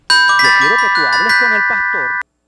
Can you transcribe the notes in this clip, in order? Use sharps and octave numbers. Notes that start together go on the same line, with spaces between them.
B5 G6
D6 G6
B6
B5 A6
D6 G6
B5
F#6
B5 A6
F#6 G6 B6